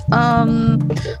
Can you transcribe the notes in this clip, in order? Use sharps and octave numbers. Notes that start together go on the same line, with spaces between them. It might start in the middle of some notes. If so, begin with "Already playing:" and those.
C#3 E3 G#3 D4
C#3 E3 G#3 D4
C#3 E3 G#3 D4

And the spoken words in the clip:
Um,